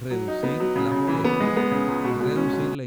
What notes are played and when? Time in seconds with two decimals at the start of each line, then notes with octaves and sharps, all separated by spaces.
0.11 F#3
0.28 D#4
0.43 B3
0.60 F#3
0.76 C#3
0.92 C#3
1.08 E3
1.24 B3
1.40 G#3
1.56 B3
1.71 C#3
1.88 C#2
2.05 B2
2.20 B2
2.36 C#4
2.53 B2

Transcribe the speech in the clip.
reducir la molestia, reducir la